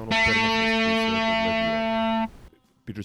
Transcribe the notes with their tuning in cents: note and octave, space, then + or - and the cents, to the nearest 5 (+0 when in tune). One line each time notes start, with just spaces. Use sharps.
A3 +30